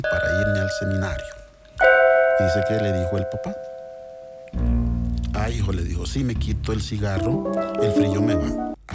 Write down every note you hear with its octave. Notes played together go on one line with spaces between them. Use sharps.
D5 D#5 F#6 G#6
C5 E5 F#5 F#6
A#1 D#2
C#2 A2
E4
G3
C#5
E5
G#4
D4
E4
D#5
A#3
F#5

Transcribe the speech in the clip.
para irme al seminario. Y dice que le dijo el papá. Ah, hijo, le dijo, si me quito el cigarro, el frío me va a